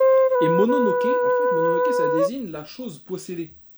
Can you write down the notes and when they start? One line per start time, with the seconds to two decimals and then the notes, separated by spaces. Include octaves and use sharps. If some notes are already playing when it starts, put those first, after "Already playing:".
Already playing: C5
0.30 C5
0.35 B4
0.68 B4
2.19 C#5